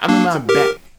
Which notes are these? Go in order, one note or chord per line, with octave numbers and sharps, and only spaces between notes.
A#3 D4
G4 A#4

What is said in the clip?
I remember I me a back,